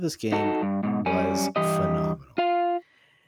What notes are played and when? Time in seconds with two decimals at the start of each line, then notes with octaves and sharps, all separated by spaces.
0.32 D#4 F#4 A4
0.62 G2
0.83 G#2 B2
1.06 F#2 G3 C#4 G#5
1.56 G2 E3 G4 D#5
2.38 F4 F5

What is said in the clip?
this game was phenomenal.